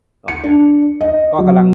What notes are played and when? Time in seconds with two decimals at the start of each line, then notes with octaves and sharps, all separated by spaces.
0.28 C#7
0.44 D4
1.01 D#5
1.39 F#3